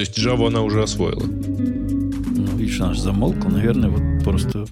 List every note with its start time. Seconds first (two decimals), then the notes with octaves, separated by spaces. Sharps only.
0.22 G#1 G#2 C#4
0.73 G#1 G#2
1.19 B3
1.24 G#1 C#4
1.27 G2
1.41 C#4
1.58 B3
1.75 G#1 G2 C#4
2.26 G1 G2 B3
2.78 G1 G2
3.29 E1 D#2 C#3 G#3
3.80 E1 D#2 C#3
4.32 B2 G3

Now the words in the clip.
есть Java она уже освоила. Ну, видишь, она же замолкла. Наверное, вот просто